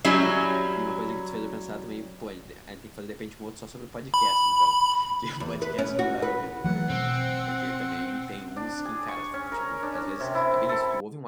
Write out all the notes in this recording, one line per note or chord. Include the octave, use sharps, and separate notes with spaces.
F#3 G3 C#4 E4
B5
E2
B4
C#4
F#4
B4
E3 F#3 A3 F#5
B2 C4
D4
G#4
C#6
C#4
A#4
D4
C#4
C3
E4
A4